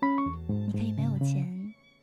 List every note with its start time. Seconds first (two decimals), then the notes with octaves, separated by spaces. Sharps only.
0.02 C#4 B5
0.18 C#6
0.26 E2
0.49 G#2
0.74 G#2
0.98 C#3
1.21 C#3